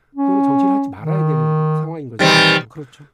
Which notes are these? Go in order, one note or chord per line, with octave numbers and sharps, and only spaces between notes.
C#4
D#3
D#3 E3 G3 C4